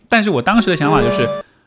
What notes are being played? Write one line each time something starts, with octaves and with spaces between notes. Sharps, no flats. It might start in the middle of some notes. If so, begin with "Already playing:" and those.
F#4
D3 G3 A3 G#4
D5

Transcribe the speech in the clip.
但是我当时的想法就是，